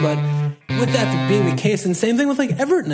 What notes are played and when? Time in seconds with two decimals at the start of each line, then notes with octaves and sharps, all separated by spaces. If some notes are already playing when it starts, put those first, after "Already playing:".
Already playing: D3
0.70 C3
0.88 C3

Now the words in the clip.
But with that being the case, and same thing with like Everton.